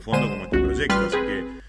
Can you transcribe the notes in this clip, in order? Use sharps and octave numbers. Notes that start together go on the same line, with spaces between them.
D3 G#3 C5 D#7 E7
G1 C#2 F#4
A1 G3 F4 B4 C6 F6
C4 G#4 B4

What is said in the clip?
fondo como este proyecto. Así que